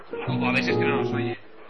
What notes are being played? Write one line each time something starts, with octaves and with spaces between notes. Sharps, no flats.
A#4
B1
A#4
A#2 G#4
F#4
A#2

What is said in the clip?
O a veces que no nos oye.